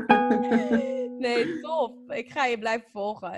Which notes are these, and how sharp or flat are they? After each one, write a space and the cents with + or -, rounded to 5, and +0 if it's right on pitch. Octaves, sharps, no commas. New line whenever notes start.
B3 +0 G#5 -15